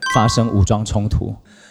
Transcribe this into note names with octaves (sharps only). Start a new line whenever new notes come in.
C6 C#6 G6 B6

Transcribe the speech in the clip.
发生武装冲突，